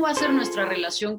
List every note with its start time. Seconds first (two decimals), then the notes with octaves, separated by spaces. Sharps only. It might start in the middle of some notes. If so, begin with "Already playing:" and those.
0.17 F4 G#4 A4 C5